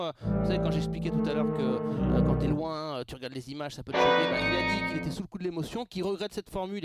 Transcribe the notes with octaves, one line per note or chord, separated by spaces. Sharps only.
A1 E3 G3
D#3 A3
B1 B2 D#3 F#3 G3
F2 D#4 F#4 A4 B4 D5
A1 D#4 C#7